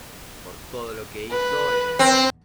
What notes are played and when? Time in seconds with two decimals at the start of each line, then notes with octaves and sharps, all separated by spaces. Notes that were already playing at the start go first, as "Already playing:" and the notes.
1.31 B4
1.99 C4